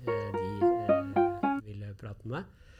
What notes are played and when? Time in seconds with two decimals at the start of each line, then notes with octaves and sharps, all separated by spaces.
0.07 A#4 C#5
0.34 A#4
0.61 F4
0.88 C#4 D#5
1.16 F4 G5
1.43 C#4 G#5